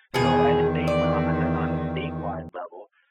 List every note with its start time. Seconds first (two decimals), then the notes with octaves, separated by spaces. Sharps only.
0.14 E2 B2 D#3 G#4
0.88 D5